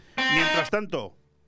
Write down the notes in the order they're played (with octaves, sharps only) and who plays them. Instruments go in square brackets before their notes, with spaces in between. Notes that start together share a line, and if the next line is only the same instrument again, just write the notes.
[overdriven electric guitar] C4
D#4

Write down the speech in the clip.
Mientras tanto,